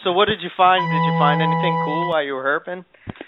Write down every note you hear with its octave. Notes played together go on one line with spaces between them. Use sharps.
E3 B5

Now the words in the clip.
So, what did you find? Did you find anything cool while you were herping?